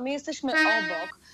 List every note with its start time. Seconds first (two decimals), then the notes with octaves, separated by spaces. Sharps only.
0.54 D#4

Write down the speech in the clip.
my jesteśmy obok,